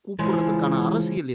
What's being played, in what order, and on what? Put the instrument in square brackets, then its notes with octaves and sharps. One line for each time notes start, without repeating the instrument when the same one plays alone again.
[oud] C#3 F3 G#3 [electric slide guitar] E3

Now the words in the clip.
கூப்பிடுறதுக்கான அரசியல்